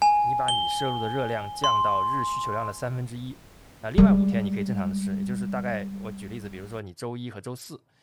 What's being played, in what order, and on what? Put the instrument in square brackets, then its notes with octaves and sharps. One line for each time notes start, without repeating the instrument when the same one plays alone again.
[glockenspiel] G#5
G7
C6
[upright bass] G3 G#3